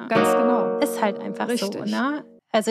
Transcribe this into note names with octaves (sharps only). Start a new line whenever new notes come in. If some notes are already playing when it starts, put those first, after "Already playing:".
F#3 A#3 D#4 F#4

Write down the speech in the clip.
ganz genau. Ist halt einfach Richtig. so, ne? Also